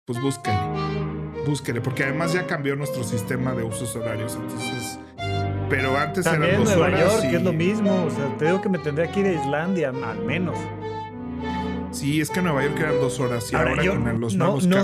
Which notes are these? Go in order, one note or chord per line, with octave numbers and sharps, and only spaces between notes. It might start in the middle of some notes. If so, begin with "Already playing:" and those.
F4
D#2 D#3 G#3 F#4
G4
A#4
E2 C3 D#3 G#3 C4
C5
C#5
D#2 C#3 F#3 A#3 D#4 C5
B4
C5
C#5
E2 B2 G3 C4 D#4 D5
G5
G1 G2 D#3 G3 F5
F5
G1 F#2 C#3 E3 G3
E5
A2 F3 G#3 B3
D#5
A4
G#4
F2 C#3 F3 G4
F#4
G#4
B4
G#1 G#2 F3 A#3 D#4 A#4
A4
A4
E2 C#3 F#3 B3
A4
C2 C3 D#3 G3 A4
A4
B4
B4
D2 D3 F#3
A#4